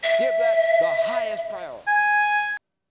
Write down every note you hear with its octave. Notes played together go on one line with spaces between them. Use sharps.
E5
G#5